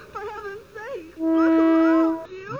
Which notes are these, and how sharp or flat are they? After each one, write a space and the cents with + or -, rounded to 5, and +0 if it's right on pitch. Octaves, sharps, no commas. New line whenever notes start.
E4 -25